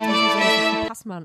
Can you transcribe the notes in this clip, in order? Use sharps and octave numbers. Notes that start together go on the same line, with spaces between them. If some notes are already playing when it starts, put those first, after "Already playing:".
Already playing: A3 E4 A4
D5
E5